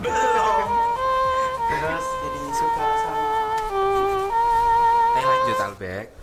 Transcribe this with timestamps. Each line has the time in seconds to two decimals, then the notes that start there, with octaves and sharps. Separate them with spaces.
0.09 A4
0.69 A#4
0.99 C5
1.60 A#4
1.90 C5
2.51 A#4
2.81 A4
3.11 A4
3.72 G4
4.33 A#4
5.23 C5